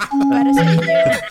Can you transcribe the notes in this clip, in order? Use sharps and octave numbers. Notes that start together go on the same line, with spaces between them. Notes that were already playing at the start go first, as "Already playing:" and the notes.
C#4
E3
E5